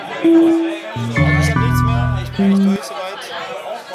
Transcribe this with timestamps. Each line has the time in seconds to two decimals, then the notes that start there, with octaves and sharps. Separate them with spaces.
0.24 E4
0.96 A#2
1.15 E2 D3 C#6 A6 C7 C#7
1.56 G#1 E2 B2 B5 D6 F#6
2.39 G3